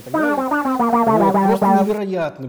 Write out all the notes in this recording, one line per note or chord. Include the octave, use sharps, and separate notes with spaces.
D#4
D4
C4
D4
C4
A#3
A#3
A3
G3
G3
G3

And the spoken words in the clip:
и так далее. Вот, просто невероятный